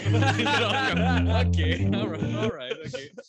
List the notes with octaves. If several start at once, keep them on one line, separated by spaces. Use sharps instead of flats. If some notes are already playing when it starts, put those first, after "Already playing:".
G#2
F2
G2
A#2
G#2
A#2